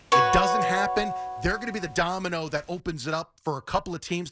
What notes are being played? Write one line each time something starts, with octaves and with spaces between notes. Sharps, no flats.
F#4 B4 C#5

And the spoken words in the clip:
It doesn't happen. They're going to be the domino that opens it up for a couple of teams